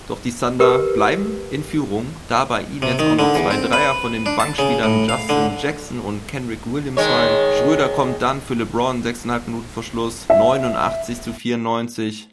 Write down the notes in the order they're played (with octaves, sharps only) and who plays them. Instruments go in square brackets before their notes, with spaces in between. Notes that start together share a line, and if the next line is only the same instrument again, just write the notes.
[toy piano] G4 A#4 B4
[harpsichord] C3
D#3
D3
E2
C4
B4
D4
A5
C#3
A2
F5
D3
[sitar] D#3 G#3 C#5
[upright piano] E5